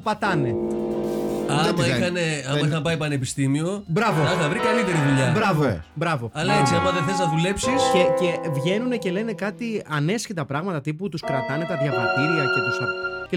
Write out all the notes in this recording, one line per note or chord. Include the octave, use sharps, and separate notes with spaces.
G#1 A3 F4
B2 D3 A3 F#4
B3 E4 A4 B4 D#5 A#5
G#2 B2 G3 B3 D4
C#4
E3 C4
A#3 E5
F#3 E5 F6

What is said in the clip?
πατάνε. Άμα, δεν- είχαν, άμα δεν- είχαν πάει πανεπιστήμιο, Μπράβο. θα είχαν βρει καλύτερη δουλειά. Μπράβο. Βεβαίως. Μπράβο. Αλλά έτσι, άμα δεν θες να δουλέψει. Και, και βγαίνουν και λένε κάτι ανέσχετα πράγματα τύπου τους κρατάνε τα διαβατήρια και τους. Και